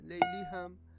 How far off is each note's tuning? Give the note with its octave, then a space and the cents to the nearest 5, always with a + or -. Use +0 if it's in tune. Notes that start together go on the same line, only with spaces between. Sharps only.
F#5 -40